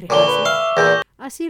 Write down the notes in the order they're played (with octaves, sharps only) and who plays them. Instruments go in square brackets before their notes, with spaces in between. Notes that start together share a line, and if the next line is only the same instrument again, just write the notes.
[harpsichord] A#2 D3 [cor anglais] C#5 [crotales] C#6 D6 G7
[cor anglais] B4
[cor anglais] E5 [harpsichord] F5
[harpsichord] E2 A#2 [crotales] E6 G6 A#6